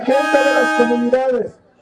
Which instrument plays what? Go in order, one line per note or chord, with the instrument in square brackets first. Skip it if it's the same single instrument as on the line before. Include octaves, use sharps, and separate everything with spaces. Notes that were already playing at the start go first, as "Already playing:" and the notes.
[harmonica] D#4 G#5